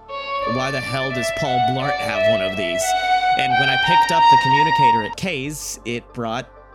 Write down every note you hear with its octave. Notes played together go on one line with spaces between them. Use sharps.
C#5
D5
E5
F#5
D5
E5
E5
F#5
G5
A#5
A#5
A#5